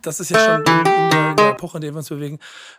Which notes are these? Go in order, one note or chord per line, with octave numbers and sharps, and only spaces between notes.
A3
E3
G4
D#3
G#3